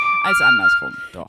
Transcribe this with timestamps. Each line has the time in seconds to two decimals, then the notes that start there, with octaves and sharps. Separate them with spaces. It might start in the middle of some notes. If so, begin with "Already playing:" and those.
Already playing: D6
0.25 F6
0.60 F6